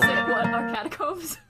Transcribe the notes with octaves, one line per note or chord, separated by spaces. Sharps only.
A#3 A6
A#3